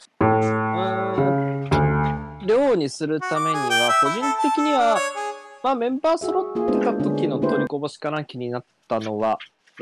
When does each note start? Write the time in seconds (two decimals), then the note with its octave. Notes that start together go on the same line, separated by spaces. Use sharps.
0.21 A2
1.18 C#3
1.71 D2
3.21 F#4
3.36 D6
3.54 G#4
3.70 G5
3.89 E5
4.05 E4
4.22 A4
4.38 A5
4.57 A4
4.78 D4
4.95 C#5
5.16 G#4
6.21 F#4 G#4 E5
6.55 A#3 F4 G#4
6.68 G#3 B3 D4 E4 F4 C5
7.00 D3 C#4 D4
7.42 A3 A#3 E4 G4 B4 C5